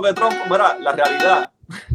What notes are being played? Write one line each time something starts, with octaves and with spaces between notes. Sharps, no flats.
F#4
F#4
F#4
F#4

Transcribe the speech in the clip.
que Trump, mira, la realidad